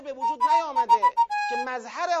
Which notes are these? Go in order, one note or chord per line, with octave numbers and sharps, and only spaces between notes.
A#5
B5
A#5
A#5
A#5
B5
A#5
G#5